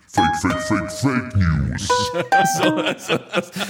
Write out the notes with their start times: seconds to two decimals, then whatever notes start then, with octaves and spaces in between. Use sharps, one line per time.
0.18 G#5
0.50 D#5
1.90 B4
2.32 G5
2.63 D#4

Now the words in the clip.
Fake, fake, fake, fake News. so, also, das